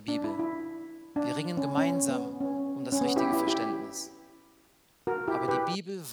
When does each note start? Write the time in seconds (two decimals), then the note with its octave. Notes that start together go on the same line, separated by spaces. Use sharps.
0.08 D4
0.24 E4
0.39 E4
1.16 D4
1.57 C#4
1.78 C#4
2.09 B3
2.40 C#4
2.92 C#4
3.01 B3
3.16 E4 G4
3.33 E4
3.47 E4 G4
5.07 F#4 A#4
5.28 E4 G4
5.48 G4 B4